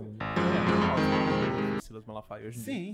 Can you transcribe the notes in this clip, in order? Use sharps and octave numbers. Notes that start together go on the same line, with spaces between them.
G#1
F#2 F3 G#3
G#1
F#2 F3 G#3
F2
D#3 G#3 C4
F2
D#3 G#3 C4
C3
D#3 G#3